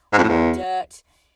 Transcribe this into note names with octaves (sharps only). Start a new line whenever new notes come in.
G#2
F2
A2
E2